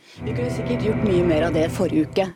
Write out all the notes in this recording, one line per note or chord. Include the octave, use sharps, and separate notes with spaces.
A#1 E2 C3